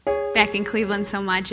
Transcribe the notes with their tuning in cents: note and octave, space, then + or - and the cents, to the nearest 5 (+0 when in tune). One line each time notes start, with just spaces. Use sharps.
G#4 -20 C#5 +10